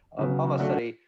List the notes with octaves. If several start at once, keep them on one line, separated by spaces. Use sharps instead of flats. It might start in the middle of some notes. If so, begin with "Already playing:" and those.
C#3 F#3 B3
F#3 A3 D4 F#4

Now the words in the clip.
pavasarī,